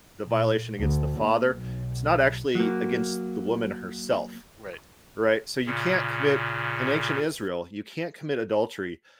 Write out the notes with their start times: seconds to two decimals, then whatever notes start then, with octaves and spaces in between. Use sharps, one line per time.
0.27 A#2
0.82 D2
1.23 A#3
1.57 B1
2.55 F#3 A#3
5.66 A#2 C#3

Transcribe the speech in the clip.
the violation against the father. It's not actually against the woman herself, Right. right? So you can't commit in ancient Israel, you can't commit adultery